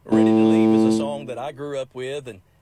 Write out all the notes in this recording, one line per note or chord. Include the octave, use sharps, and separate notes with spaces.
A2